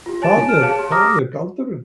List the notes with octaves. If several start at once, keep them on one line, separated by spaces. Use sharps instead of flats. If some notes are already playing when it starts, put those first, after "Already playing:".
F4 G4
C#5 G#5 A5 A6 D7 E7
F6 D7 E7
G#4 C#5 F5 A5
G4
A#5 D6 D#6 F6 A#6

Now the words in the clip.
Það er, það er galdurinn.